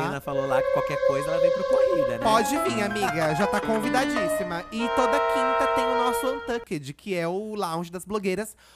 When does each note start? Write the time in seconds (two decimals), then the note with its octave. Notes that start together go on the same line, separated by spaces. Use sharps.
0.21 C5 C#5
2.22 C#4
2.37 G#5
2.56 E4
2.67 A#2
2.91 G6
3.07 F5
3.30 G#5
3.44 B4
3.63 D3
3.83 D4
4.01 D4
4.16 D#5
4.80 C4 A#4 E5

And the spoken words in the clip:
Helena falou lá que qualquer coisa ela vem pro corrida, né? Pode vir, amiga. Já tá convidadíssima. E toda quinta tem o nosso Untucked, que é o lounge das blogueiras,